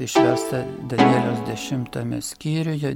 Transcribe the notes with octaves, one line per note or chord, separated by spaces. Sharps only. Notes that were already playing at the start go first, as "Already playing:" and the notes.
E4 G4 A4
G#3 A3 B3 C#4 E4 G#4